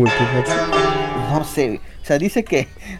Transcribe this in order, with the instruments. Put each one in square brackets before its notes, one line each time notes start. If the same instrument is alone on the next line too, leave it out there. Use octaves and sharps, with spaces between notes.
[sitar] F2 C#3 G#3 [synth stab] A5
[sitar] G#2 E3 E4
[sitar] D3 E3 D4 [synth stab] G4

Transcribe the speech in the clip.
multiverso? No sé, o sea, dice que,